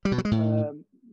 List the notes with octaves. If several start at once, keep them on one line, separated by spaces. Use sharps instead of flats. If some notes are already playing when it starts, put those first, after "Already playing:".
G3
B2
F#3
G#3
A2